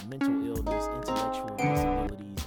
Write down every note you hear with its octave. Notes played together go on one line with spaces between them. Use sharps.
C#4
D#4 G#4
C4 A#5
D3 B3 C6 C#7 D7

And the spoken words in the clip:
mental illness, intellectual disabilities,